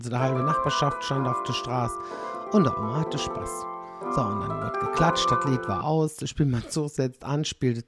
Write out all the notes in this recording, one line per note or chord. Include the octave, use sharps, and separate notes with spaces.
A3 C4 E4 E5
D5
C5
B4
B4
G3 D4 F4
A3 D4 F4 B4
C5
F4
G4
B4
B4
A4
A4
F3 B3 F4 G4
G4
A4
C5
G3 B3 F4
E5
F5
G4
A4
F3 C4 F4 B4
D5
B4
A4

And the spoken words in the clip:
sie, der halbe Nachbarschaft stand auf der Straße und der Oma hatte Spaß. So, und dann wurde geklatscht, das Lied war aus, der Spielmannszug setzt an, spielt das